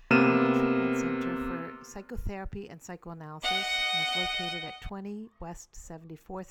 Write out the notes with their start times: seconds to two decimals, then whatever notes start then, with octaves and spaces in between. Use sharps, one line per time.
0.11 C3 A#3 B3 F6 D#7 E7
3.43 D#5 F#5